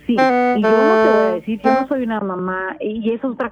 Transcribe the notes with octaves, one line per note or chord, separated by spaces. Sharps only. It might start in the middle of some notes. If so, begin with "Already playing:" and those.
C4
B3
A3
C4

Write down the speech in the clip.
sí. Y yo no te voy a decir, yo no soy una mamá, y es otra